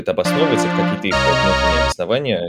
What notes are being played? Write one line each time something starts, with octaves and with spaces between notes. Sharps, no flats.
F3 D4
C2 C#5 D#5 A#5 F6